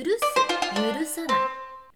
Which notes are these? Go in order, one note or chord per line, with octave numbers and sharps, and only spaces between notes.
D5
C5
F4
F4
D4
C4